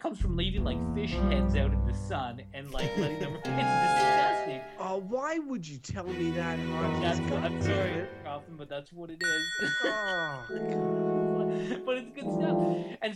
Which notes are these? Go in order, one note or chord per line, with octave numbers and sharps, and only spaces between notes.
E1 C3
E2 A#3
B1 B2 F3 G3
G2
G2 A#4
D2 C3 F5 G#5
G4 D#5 E5
E2 F#4 B4
F#2 D#3
G2 G3 A3 F#4 C5
F#6 A#6
E3 G#3 A3 F#4
E3 F3 G3 A3 D#4 F4